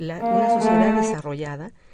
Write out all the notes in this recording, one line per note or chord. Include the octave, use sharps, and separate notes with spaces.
A#3
A3